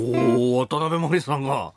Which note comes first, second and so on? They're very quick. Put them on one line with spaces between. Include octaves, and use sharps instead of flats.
E4 F4 A#3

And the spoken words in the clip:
おお、渡辺まりさんが。